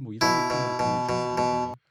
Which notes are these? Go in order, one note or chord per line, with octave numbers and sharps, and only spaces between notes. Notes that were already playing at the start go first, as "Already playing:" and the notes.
B2 E4
B2
B2
B2
B2